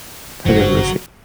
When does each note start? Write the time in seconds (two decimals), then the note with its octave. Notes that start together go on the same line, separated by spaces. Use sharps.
0.46 G1 F#2 C#3 F#3 C5